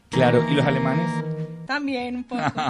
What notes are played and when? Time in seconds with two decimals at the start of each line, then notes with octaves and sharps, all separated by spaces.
0.13 D#3 E3 A#3